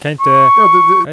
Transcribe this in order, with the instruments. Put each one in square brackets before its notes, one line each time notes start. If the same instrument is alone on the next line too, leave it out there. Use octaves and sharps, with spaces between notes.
[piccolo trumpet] C#6